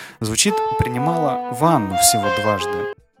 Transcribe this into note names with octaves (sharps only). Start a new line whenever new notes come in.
A4
B3
D#4
F5
C5 C6
G#4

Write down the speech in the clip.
звучит «принимала ванну всего дважды».